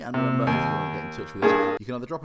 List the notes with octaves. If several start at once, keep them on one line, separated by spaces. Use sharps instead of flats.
C3
D#2
G2 A#3 G#4